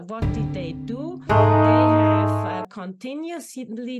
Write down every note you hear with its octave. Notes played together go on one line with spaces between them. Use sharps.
D3 C4
G#2 G#3 A3 D#4